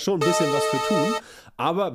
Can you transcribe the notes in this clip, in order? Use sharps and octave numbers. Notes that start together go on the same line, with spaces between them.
A4 D#5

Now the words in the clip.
schon ein bisschen was für tun. Aber